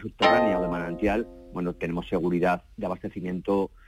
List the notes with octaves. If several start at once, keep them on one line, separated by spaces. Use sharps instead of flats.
F3 C4 A4 D#5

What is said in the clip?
subterránea o de manantial, bueno, tenemos seguridad de abastecimiento